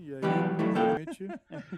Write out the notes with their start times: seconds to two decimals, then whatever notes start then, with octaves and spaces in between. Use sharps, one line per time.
0.22 E3 F#3 G3 B3 G4
0.59 F#3 G3 A3 E4
0.75 C#2 A#3 A4 A#4 G5